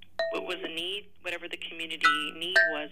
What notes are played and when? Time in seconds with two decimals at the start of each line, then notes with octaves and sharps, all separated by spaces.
0.19 E5
2.03 E6 F#6 B6 D#7
2.56 E5 G6 A6 A#6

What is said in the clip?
what was the need, whatever the community need was